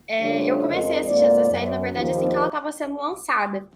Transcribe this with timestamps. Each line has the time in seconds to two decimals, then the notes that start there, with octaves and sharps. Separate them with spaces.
0.19 C#3 F3 G3 A3 C#4 D4
0.69 F2 G#3 A#4 D#5
1.06 F2 G#2 B2 A#3 D5
1.49 F#2
1.94 D#2 F3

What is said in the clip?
É, eu comecei a assistir essa série, na verdade, assim que ela estava sendo lançada.